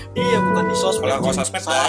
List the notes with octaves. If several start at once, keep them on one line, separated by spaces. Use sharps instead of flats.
F#3 B4
F#3
A3
A3
A3
G#2
F#3